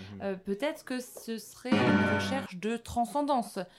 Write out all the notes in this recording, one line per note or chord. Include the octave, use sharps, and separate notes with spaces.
G#2
B2
G2